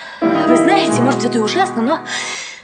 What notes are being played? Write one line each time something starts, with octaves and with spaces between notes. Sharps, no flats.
D#3 G3 A#3 E4
D#4
E4
B2 G#3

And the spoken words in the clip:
Вы знаете, может, это и ужасно, но